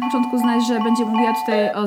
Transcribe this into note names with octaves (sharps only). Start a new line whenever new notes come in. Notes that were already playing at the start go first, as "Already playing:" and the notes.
F#5 A5 C#6
F#5 A5 C#6
F#5 A5 C#6
F#5 A5 C#6
A#4 D#5 F#5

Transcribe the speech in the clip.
początku znać, że będzie mówiła tutaj o